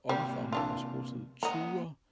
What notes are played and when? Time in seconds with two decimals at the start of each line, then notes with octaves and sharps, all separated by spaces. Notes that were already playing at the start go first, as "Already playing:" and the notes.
0.09 C3 G3 A#3
0.52 E3 D4 F4
1.43 A#3 D#5 F#5 A#5